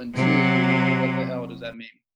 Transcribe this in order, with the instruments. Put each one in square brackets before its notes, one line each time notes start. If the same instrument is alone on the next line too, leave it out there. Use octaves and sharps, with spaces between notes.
[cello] C3 F#3